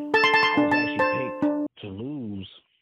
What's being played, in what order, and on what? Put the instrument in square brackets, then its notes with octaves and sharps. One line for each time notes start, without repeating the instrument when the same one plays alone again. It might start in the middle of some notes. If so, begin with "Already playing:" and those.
Already playing: [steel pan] D4
A4 A5
C6
A5
C6
D4
A5
C5 A5
D4